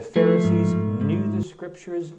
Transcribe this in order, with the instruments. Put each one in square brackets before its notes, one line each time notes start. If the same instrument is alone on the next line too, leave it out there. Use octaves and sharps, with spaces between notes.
[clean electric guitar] F3 A3
G#2
G#2
G#2